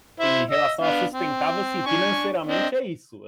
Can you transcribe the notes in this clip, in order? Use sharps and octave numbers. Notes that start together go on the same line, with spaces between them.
E4 C5 E5
D#5 E6
B3 D4 F5
C4
D4 G#5 C#6
C4 D4 D#5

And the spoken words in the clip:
em relação a sustentável, sim, financeiramente é isso.